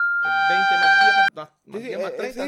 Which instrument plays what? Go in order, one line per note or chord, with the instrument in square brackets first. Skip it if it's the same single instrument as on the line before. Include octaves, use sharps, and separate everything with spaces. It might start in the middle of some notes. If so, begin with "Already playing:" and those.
Already playing: [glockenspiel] F6
[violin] G5
[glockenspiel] G6
G6